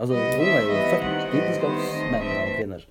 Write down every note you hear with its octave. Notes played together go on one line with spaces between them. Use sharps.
B2 G3 B3 D#5
D#3 A3 C4 E5
E3 G3 B3 D#5
D#3 G3 C4 F#5
A2 E3 G3 C4 D#5
D#3 G3 B3 C5
D#3 A3 C4 D#5
A2 E3 A3 C4 E5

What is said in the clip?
Altså, unger er jo født vitenskapsmenn og -kvinner.